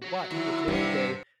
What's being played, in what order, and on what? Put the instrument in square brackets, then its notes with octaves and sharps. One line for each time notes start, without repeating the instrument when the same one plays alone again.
[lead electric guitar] F#4 C#5
[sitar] D#2 [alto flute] E4
[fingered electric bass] G2 [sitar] C3 [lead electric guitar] D5 F#5